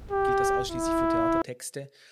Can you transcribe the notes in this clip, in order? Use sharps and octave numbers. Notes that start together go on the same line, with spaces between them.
G4
E4